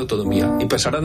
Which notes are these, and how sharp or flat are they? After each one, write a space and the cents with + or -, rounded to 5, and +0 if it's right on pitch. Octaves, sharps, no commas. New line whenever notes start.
B3 -35 D4 +20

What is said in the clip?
autonomía. Y pesarán